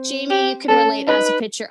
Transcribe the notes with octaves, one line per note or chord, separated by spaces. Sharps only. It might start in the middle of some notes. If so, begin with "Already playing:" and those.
Already playing: C4 C5
G4
C#4 A4 C#5
D#4 B4 D#5